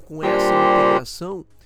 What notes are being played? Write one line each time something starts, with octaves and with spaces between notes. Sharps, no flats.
A#2 G3 D4 G4 C5